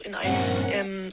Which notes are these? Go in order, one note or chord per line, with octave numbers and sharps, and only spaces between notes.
G2 A#2 C4 C#4 A#4 F#5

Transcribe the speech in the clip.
in einem ähm,